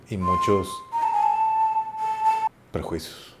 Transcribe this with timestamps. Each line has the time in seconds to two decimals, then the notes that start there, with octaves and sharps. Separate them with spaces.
0.23 C6
0.93 A#5
1.03 A5
1.13 G#5
1.23 A5
1.99 A5
2.24 A5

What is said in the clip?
Y muchos prejuicios.